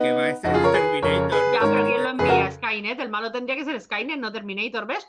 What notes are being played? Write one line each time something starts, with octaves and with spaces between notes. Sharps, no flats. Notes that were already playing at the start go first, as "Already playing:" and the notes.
Already playing: B3 D#4
F2 C#3 D#4 F#4
F4 G#4
A#4 C#5
G#4 B4
F2 C#3 A#4 C#5
G#4 B4
G#2 D#3 A#4 C#5
F2 C#3 G#4 B4
F#4 A#4